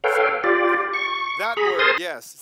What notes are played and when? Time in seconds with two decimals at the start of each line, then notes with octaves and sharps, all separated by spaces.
0.04 A4 B4 C#5 F5 G5
0.44 F4 G4 D5
0.94 C#6
1.57 G#4 A#5 B5
1.79 A#4 C5 G#5 A5 C6 D#6